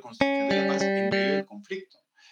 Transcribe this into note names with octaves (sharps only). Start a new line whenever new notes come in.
C#4
G3
G3
G3